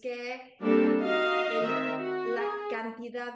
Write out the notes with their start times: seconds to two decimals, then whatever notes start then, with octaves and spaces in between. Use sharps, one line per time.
0.60 G3 A#3 C4 D4 G4 A4
0.99 D#4 F#4 D#5 F5
1.61 D#3 C4 E5
1.98 F#4
2.38 G#4